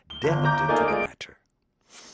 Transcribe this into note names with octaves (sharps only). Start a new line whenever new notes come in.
G7
G1
A#5 D6 G6
A3 A#3 D#4 F4 D5 G#5
G#3 D7